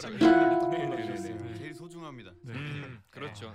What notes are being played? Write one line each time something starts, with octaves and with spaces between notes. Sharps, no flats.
E4 F4 F#5